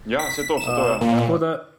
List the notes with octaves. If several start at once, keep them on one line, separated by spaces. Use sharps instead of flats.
B6
E7
A#2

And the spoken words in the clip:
Ja, se to, se to. Ja. Uh, tako da